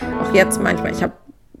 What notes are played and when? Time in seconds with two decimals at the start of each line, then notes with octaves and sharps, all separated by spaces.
0.01 E2 B3
0.12 A3
0.22 B3
0.34 E2
0.67 B3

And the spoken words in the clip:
auch jetzt manchmal. Ich habe